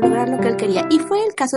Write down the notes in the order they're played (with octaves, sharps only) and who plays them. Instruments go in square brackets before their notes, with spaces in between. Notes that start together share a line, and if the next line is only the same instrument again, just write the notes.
[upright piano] C3 F4 F5
G3
E4 E5